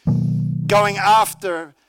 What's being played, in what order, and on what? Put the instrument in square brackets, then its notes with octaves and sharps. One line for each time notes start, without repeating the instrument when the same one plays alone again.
[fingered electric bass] B2 D#3 F#3 A#3